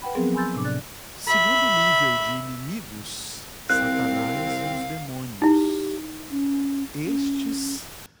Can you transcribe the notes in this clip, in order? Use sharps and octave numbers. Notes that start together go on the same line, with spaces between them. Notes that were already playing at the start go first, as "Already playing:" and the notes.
B4 F#5 G5 B5
F3 F#3 B3 C4 G#4 A#4
G#5 B5 C6 E6 G6 A6
A2 C3 D4 D6
D5 F#6 A6
E5 B5
C2 C4 A#4 F5 F#6
D#4 E4 G4
C#4
C#4